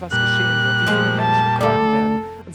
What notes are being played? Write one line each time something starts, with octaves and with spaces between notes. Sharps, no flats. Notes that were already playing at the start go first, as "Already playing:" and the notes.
A#2 G3 F#6
F3 G#3
A5
D2 A4 D5